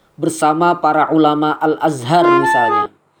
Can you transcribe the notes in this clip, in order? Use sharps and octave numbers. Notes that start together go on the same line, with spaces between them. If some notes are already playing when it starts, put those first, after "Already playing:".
F4
A5
G#4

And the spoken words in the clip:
bersama para ulama Al-Azhar misalnya.